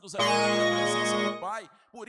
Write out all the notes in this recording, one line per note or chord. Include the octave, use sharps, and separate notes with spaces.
A#2 G#3 D#5 C#6 A#6